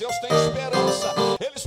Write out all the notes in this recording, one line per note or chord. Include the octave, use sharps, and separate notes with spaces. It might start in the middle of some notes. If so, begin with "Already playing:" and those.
F5
D#2 D#3 A#3 D4 D#5
F2 D3 G3 C5
D5
D5
D3 G3 A#3 D4